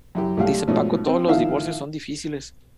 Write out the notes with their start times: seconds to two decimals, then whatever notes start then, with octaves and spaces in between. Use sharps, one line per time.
0.15 F#2 E4 G4
0.37 B1 G3 A3 G4 F5
0.67 G#2 B2 F3 A3 C#4 D#4
1.07 C4
1.27 A2 D#3 F3 E4 E5 F5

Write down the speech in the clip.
Dice Paco, todos los divorcios son difíciles.